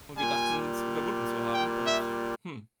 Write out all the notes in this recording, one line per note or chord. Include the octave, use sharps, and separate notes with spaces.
A#2 G3 G#5
G5
E5